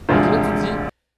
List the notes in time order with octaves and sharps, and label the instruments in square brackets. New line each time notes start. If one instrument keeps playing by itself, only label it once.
[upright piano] E1 D2 C3 F3 G#3 F4